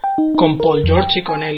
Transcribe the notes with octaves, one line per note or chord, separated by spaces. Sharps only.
G5
D#4
D#4
A#4
F2
G5
G#5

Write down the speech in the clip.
con Paul George y con él